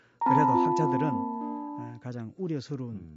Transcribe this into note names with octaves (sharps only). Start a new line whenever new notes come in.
A#5
C4 A5 B5
F4
C4
A#3
D4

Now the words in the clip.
그래도 학자들은 가장 우려스러운 음.